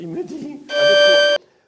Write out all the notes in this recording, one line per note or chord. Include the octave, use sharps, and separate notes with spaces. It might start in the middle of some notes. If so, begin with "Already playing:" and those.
D5 G6